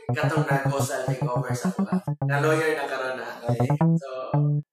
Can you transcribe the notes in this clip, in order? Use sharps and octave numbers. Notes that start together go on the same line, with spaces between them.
B2
C#3
D3
D3
C#3
B2
C#3
D3
C#3
B2
F#3
G3
F#3
D3
C#3
B2
B2
D3
E3
D3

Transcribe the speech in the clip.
katong nag-hostel takeover sa kuha. Nga lawyer na karon na. Okay. So,